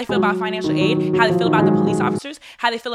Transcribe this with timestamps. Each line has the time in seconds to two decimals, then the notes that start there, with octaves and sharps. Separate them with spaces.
0.09 G#3
0.16 F#3
0.64 D#3
0.81 F#3
0.97 F#3
1.13 F#3
1.29 F3
1.45 D#3
1.58 G#3
1.62 F#3
1.87 G#3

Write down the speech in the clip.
they feel about financial aid, how they feel about the police officers, how they feel